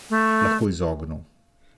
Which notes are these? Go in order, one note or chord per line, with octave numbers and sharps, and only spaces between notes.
A3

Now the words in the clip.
lahko izognil.